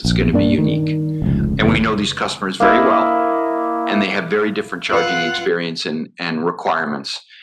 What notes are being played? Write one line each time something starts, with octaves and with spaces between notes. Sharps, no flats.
A#1
G2 A#3 D4
D#3
F1 C#2
F#1 E2
A#3 E4 D#5
F4 B4 F#5 E6 F#6